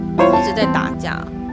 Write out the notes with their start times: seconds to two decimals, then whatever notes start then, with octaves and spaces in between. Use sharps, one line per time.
0.18 E4 F4 C5 C#5
0.33 A5
0.61 C4